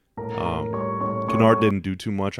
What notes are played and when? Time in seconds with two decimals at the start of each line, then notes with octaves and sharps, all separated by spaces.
0.17 A2 A#4 A#5
0.45 A2 A#4 A#5
0.73 G3 C#5 C#6
1.00 A2 C#5 C#6
1.28 A2 C#5 C#6